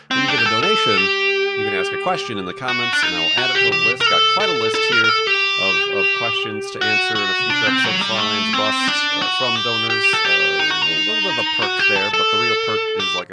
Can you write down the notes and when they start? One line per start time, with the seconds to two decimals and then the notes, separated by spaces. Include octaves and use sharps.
0.11 C4
0.28 D4
0.38 G4
0.46 A4
0.63 A4
0.97 G4
2.68 F#4
2.93 D4
3.03 D#4
3.38 F#4
3.55 G4
3.72 G4
4.01 A#4
4.06 A4
4.40 A4
4.75 A4
4.92 A#4
5.04 A#4
5.09 A4
5.27 G4
6.81 F#4
7.15 F#4
7.50 D4
7.67 C4
7.84 F#3
8.01 G3
8.18 A3
8.53 C4
8.88 D4
9.21 F#4
9.56 G4
9.90 G4
10.13 A4
10.25 G4
10.59 D#4
10.71 F#4
10.82 D#4
11.62 F#4
11.79 G4
11.96 A4
12.13 A4
13.00 G4